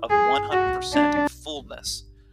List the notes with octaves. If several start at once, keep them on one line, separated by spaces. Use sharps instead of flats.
G#4
F#4
D4